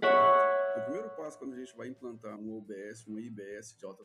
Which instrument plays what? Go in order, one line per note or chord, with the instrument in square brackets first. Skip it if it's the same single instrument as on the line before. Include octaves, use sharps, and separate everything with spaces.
[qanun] C#5 E5 F#5 B5